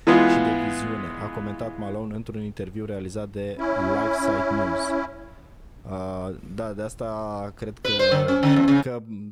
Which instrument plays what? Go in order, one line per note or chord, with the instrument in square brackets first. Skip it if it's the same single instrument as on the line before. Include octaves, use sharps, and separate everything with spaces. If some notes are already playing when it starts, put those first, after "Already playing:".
[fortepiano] E3 G#3 B3 F4 G#4
[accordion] C#4 E4
[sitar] B4
C5
D3
C#4
D3
E2
C#3